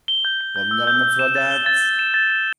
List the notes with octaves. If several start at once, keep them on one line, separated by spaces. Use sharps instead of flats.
G7
G6
G6
G6
E6
G6
E6
E7
A6
G7
A6
G7
E7
A6
E7